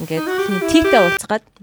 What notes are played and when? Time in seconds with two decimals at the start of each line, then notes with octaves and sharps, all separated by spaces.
0.16 D#4
0.27 F#4
0.39 G4
0.50 G4
0.61 E4
0.74 E4
0.84 G4